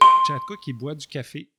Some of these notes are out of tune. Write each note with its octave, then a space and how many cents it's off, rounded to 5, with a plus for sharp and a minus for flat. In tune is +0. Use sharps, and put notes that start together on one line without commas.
C6 +5